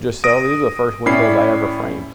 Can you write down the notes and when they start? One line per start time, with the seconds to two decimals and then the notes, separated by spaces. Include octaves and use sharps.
0.24 D#6 A#6 D7
1.06 A2 C#4 E4 D5 B5 C7